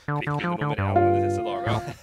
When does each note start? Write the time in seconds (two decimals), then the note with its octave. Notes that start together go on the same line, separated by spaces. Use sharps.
0.08 D3
0.27 D3
0.44 F3
0.61 D3
0.78 G2
0.96 F4
1.66 A2